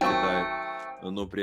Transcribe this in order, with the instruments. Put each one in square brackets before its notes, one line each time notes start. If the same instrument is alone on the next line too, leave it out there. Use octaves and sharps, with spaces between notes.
[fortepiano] D#3 F#3 C4 [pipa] A3 [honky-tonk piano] G5 C#6